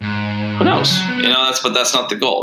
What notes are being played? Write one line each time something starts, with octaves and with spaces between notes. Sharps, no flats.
G#2
C#3
F#3
B3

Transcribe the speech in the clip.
Who knows? You know, that's but that's not the goal.